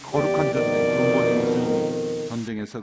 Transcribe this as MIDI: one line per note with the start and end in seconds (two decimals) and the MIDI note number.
0.13 0.51 30
0.13 0.51 40
0.13 0.51 67
0.13 0.52 74
0.53 2.38 41
0.53 2.38 47
0.53 2.38 51
0.53 2.26 70
0.53 1.72 74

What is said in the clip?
거룩한 전쟁, 존 번연이 쓴 전쟁에서